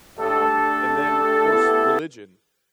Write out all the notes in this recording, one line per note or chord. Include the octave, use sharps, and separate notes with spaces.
A3 D4 G4 A4
B3 E4 G4